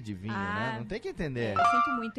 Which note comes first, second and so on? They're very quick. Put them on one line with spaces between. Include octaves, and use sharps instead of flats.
E6 F5 F6 D6